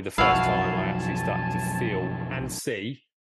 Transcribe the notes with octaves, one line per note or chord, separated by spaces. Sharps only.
B1 F2 F#3 E4 F#4 F5 G#5 A5